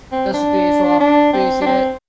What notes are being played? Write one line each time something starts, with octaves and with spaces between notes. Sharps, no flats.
C4
D4
D4
C4
D4
C4